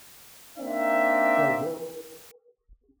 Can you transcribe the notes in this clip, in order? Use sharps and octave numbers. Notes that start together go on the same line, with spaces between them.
A#3 C4 D4 D#4 E5